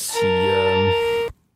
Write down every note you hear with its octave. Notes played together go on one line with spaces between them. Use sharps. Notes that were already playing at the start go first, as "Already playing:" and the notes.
A#4 A5